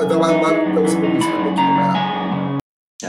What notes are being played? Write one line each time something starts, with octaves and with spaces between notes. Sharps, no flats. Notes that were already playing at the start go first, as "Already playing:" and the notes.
Already playing: F#2 G#5
E3
D#4
G#3
F#2
E3
D#4
G#3 B5
F#2
C#3 A#5
F#2
G#3 G#5
F#2
C#3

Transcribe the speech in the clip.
Although I loved those movies when they came out. You know?